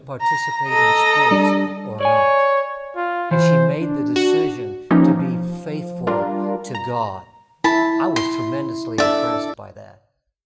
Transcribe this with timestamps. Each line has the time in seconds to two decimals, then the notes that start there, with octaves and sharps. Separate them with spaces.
0.21 A#5
0.68 A4 D#5 A#5
1.31 G3 D4
2.01 C#5 D5 G#5
2.96 F4
3.31 E3 C5
3.81 D4
4.16 F#4
4.91 E3 F3 A#3 C#4 D#4 G4
5.19 F3
6.07 G3 D4 F4 A#4
6.75 A#5
7.64 E4 A5 B5
8.16 C6
8.98 D4 A4 D5 E5